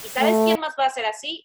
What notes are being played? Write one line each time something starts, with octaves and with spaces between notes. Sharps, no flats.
A3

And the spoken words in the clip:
¿Y sabes quién más va a ser así?